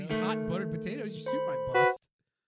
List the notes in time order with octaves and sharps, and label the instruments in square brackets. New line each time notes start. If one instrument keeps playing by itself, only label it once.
[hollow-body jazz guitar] D#3 A3
[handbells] C5 B5
[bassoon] F#4 [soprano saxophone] B4